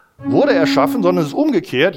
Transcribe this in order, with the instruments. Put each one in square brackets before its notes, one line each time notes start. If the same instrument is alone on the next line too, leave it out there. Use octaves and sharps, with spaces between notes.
[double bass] C#4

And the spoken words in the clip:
wurde erschaffen, sondern es ist umgekehrt.